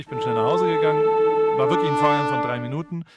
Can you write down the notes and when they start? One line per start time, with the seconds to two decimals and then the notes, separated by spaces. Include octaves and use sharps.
0.10 A4
1.66 D4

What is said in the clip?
Ich bin schnell nach Hause gegangen. War wirklich ein Vorgang von drei Minuten.